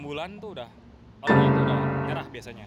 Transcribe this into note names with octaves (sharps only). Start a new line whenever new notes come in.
F#1 C2 C#3 G3 A3 A6